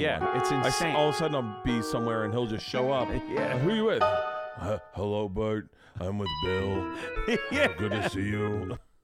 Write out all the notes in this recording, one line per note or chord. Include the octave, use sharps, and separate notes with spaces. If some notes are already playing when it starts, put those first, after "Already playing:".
F#4 G#4 A4 F5 G5
D#4 G4 A#4
A3 G4 C#7
D#4 A#5
D3 A3 C4 D4 A4 C5
A4 D#5 F#5 A5
B5
A#4
F2
E4
B4
A4
C#5
A#4
F4
F2
G#4
F#2